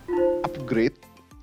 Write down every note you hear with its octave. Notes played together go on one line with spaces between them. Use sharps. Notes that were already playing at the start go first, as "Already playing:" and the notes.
D#4 F4 C5